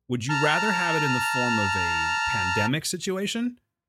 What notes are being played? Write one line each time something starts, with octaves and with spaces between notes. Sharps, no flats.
A5 A#5 F6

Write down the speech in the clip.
Would you rather have it in the form of a pandemic situation,